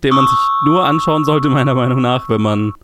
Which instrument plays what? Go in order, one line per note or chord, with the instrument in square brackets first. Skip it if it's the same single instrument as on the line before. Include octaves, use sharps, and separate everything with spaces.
[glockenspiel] C#6 D#6 E6